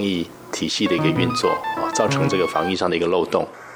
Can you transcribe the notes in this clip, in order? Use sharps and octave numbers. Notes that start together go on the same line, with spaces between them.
C#5
D#3
B2
D#6
C5
A5
E4
A5
C#3
C#6
G5